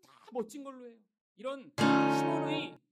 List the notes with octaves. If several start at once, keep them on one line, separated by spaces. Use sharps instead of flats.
D3 F3 A3 C#4 D#4